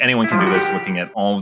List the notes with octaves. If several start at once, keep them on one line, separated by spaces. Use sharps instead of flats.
E4
F3
G3
F#4
G4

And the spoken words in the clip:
anyone can do this looking at all